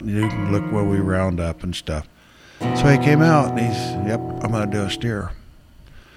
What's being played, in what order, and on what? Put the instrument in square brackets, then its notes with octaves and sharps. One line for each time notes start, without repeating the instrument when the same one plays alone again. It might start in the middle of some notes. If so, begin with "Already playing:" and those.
[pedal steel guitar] D#3 F3 C#5 F5 B5
[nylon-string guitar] F2 B2 D3 E3